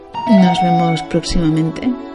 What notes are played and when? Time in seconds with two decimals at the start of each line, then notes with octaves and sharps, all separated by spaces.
0.15 A#5
0.27 E5
0.38 F#5
0.50 F#5